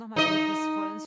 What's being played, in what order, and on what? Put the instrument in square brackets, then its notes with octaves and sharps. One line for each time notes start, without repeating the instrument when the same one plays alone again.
[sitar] D#4 D#5